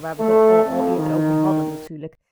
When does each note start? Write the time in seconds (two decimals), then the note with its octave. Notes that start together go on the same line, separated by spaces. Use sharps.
0.18 A3
0.65 F2
0.96 D#3